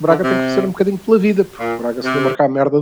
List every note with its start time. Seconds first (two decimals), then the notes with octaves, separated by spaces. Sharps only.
0.09 D3
0.23 C3
1.59 A#2
2.04 C3